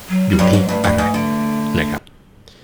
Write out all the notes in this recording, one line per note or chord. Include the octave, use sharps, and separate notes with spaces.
F#3
G3
G2 F#3
G#2
G2 A3
G2
G#2
D3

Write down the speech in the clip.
อยู่ที่อะไรนะครับ